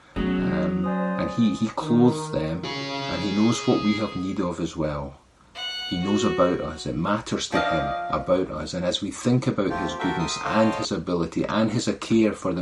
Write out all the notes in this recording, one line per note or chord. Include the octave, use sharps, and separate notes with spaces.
F#3 B3 C#4 G#4
C5 D5 G#5 D#6
D#3
G#4 C#5
F#5
F#4
F3 D5 D#5 F5
A3 C4 F4 G4
F#4 A4 A#4 E5 G5
C6 D#6
A4 C5 C#5 D#5 F5 G5